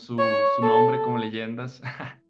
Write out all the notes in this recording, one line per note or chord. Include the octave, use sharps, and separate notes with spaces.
C#5
A4